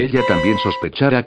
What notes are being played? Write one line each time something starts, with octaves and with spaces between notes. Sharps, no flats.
C5 B5